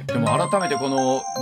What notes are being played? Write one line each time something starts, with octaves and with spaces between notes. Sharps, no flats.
C#4
D#4